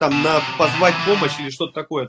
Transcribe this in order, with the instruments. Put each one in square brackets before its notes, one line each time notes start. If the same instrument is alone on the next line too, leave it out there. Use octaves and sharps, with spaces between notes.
[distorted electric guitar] B2
C3
B2
C3
E3
E3
D3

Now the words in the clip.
там, на, позвать помощь или что-то такое.